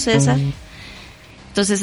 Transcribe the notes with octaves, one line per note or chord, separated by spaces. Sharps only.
C#3